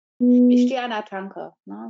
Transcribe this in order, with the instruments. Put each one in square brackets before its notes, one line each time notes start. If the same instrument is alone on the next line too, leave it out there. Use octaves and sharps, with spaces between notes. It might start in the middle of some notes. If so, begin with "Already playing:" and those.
[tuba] B3